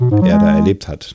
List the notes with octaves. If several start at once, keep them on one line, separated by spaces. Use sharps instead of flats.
B2
G#2
F#3
G#3